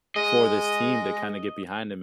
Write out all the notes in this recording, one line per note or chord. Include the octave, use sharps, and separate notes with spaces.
G#3 D#5